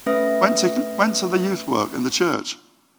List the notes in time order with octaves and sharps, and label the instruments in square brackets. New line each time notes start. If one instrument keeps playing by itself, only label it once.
[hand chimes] A3 C#4 B4 E5 D#6 A#6